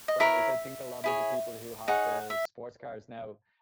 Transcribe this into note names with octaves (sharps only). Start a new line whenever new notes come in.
D#5
E4 A#4 C#5 E5
E4 G#4 C#5
D#4 G#4 C#5 F#5
E5